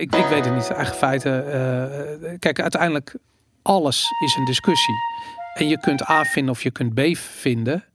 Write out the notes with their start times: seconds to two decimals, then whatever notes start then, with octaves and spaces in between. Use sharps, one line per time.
0.13 E3 F#3 B3 D#4
4.04 A#5
4.67 A#5
5.38 F5
5.83 G5
6.10 A#6